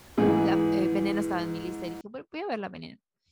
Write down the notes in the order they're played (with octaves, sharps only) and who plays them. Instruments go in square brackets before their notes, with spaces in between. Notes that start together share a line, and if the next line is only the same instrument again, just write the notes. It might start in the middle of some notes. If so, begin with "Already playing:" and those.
[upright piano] G#2 E3 G#4